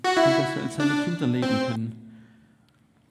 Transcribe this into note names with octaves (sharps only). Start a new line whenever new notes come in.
F#4
E4
D4
C4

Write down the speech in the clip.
und dass wir als seine Kinder leben können.